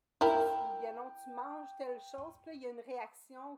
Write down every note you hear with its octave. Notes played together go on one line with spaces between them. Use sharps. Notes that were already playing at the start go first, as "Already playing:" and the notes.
E4 A#4 G5